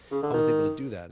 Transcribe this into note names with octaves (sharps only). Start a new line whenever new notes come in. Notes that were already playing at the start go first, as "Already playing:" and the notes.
C#3
D3
D#3